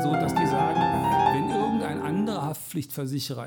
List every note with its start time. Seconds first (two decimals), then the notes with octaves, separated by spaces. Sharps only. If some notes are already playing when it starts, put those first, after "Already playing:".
Already playing: E3 F#5
0.08 C3
0.13 F5
0.24 C2
0.36 A5
0.41 G3
0.51 G5
0.58 E3 G#5
0.75 C3 G#5
0.81 A5
0.93 C2
1.04 A#5
1.10 G3 G5
1.19 G#5
1.26 G3 A5
1.43 D3
1.50 G5
1.59 F#2 G#5
1.77 A#3
1.94 G3
2.11 D3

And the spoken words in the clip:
so, dass die sagen, wenn irgendein anderer Haftpflichtversicherer